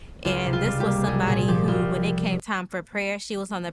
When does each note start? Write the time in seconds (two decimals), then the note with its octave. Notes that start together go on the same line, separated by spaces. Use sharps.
0.25 C#2 F4
0.46 C3
0.53 F4
0.65 G3
0.80 G4
0.86 A#3
1.07 C2 G#4
1.27 A#2 G#4
1.48 F3 G4
1.68 C2 F4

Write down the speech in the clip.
And this was somebody who, when it came time for prayer, she was on the